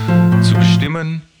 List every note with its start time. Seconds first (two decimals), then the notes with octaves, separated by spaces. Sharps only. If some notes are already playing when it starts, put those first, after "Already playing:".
Already playing: A2
0.08 F3
0.32 A2
0.55 F3